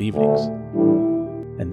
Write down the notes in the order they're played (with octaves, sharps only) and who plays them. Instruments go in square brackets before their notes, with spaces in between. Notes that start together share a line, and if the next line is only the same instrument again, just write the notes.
[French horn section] D2 D3 A3
A2 E3 G3 D4 E4